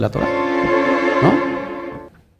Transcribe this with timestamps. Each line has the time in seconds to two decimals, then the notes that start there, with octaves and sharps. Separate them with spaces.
0.15 C#4 D4 F4 A4 C5 C#5